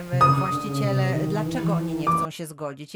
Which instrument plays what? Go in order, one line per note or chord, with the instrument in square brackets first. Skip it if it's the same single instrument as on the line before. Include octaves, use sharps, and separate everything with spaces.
[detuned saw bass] C3
[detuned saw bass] C#3 [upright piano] D#6
[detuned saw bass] C#3
D3
C#3
C3
D#3
E3
E3
[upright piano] D6